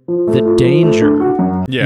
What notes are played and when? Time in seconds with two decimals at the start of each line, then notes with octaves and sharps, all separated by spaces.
0.08 F3
0.27 A3
0.45 F4
0.64 F3
0.83 A3
1.01 D4
1.20 F#4
1.39 F#2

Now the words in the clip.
the danger. Yeah.